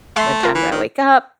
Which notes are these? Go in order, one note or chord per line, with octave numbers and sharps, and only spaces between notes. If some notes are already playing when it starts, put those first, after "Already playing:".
A3 E5 C6
F4 A#4
E3
D#3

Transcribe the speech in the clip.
When time do I wake up?